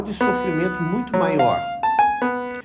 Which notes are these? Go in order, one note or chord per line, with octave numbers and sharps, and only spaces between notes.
B3
F#3
F5
A5
G#5
B3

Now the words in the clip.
de sofrimento muito maior